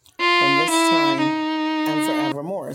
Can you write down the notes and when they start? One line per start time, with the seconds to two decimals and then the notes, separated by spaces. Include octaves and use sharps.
0.20 F4
0.71 E4
1.22 D#4